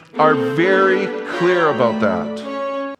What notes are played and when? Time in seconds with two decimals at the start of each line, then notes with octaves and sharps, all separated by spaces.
0.13 A#3 C4 A4
0.59 A#3 B3 D4 G4 A4 B4
1.30 F4 F#4 C#5 G5 A#5 B5
1.69 A3 F#4 D5 B5
2.43 C#4 C#5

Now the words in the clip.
are very clear about that.